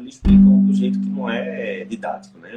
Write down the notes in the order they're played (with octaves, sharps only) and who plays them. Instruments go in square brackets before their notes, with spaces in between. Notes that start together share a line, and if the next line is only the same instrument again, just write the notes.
[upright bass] G3 B3